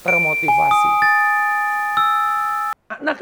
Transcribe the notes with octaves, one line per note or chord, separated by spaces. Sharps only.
D7
G#5
D#6
A6
E6